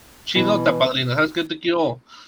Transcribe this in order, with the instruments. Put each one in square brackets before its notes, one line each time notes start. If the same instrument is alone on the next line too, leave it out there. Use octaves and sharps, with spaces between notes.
[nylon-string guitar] B2 E3